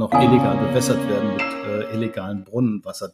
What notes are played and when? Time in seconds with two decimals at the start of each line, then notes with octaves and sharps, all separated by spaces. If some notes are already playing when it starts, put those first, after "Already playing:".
0.12 E2 C#3 A#3 C#4 F5 G#5 D#6
1.39 E6 C7 E7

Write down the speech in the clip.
noch illegal bewässert werden mit äh, illegalen Brunnenwasser.